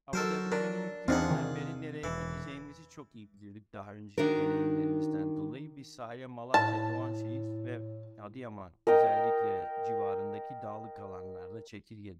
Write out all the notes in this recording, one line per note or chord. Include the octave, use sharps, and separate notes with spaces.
F#3 A4 A#4 C5
D4 A#4
E2 C4 D4 D#4 F4 G#4 F#5
C3 D#3
E1 E3
D#3 D4 D#4 F#4 A#4
A2 A5
A#4 D#5 G5